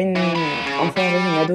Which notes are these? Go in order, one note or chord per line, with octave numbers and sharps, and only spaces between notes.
E3
A#3 B5
C#3
G3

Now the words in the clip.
une enfant heureuse, une ado